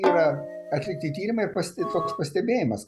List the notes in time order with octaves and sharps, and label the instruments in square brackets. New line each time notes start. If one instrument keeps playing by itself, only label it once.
[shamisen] F3 D4 [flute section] D#5
[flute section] G#4 E5 C#6